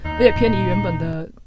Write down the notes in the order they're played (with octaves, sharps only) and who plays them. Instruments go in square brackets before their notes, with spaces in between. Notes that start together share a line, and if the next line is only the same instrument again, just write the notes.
[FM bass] D#2 [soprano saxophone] D#4
[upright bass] A#2 D3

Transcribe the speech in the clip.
而且偏离原本的